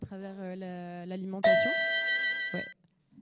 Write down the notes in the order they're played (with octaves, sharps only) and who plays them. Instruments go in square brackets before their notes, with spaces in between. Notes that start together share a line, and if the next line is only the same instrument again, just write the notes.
[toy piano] E5 [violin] G6 B6